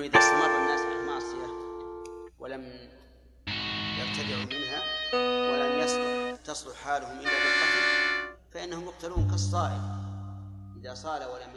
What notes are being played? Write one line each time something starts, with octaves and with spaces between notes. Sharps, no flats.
F4 A4 A#4 D5 G5 A5
G#2 F#4
D#5
B3
C#4 D4 F4 F#4 D5
G2 G3